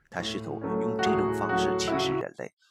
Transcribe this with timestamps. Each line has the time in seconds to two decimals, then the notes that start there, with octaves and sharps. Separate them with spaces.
0.18 A2
0.61 F#3 A3 C#4
0.99 F#4
1.05 A2 G#4
1.49 F#3 A3 C#4 F#4
1.88 E4
1.92 C#3 F#4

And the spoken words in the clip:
他试图用这种方式启示人类：